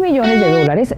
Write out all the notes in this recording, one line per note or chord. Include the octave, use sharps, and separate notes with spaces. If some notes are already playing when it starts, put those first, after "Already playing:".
F#4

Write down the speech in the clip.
millones de dólares